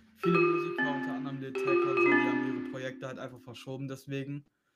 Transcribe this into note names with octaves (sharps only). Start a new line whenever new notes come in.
G4
F4
C4
G4
F4
G4
F4
D4
C4